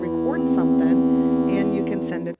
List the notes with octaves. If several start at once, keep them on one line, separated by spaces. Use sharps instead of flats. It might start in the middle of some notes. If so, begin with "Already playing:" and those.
Already playing: E2 E4
C4